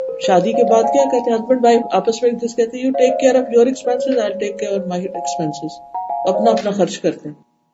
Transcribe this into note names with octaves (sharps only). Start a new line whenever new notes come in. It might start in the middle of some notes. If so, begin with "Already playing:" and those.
Already playing: C5
A#4
C5
C#5
C#5 F5
D#5 F#5
F5 G#5
F#5 A#5
F#5 A#5
A#5
F5 G#5
C#5 F5
C5 D#5
C#5
C5
C#5
A#4
C#5
C5
C#5
F5 G#5
F5 G#5
F#5 A#5
F5 G#5
C#5
C5 D#5
C#5 F5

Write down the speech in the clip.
شادی کے بعد کیا کہتے ہیں ہسبینڈ وائف آپس میں کہتے ہیں you take care of your expense I take care my expense اپنا اپنا خرچ کرتے ہیں۔